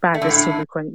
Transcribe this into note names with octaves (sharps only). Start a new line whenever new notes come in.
A3
D3
A2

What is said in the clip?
بررسی می‌کنیم.